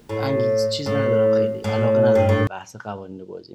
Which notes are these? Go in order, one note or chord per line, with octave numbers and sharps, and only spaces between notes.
A2
A2
A2
G2
A2